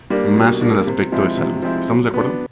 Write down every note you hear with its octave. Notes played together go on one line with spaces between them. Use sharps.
G3 A#3 D4
B2
G3 A#3 D4
C3
F3 G#3 C4 E4
C3
F3 G#3 C4 E4
F#3
B3 D4